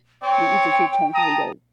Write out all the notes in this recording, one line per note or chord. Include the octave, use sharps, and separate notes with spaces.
C4 C#5 G5
A5 A#5 D#6